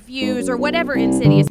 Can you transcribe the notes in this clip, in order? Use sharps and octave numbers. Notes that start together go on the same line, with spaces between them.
G#2
F#2
B1
C2
G2 D3 D#3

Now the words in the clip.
views or whatever insidious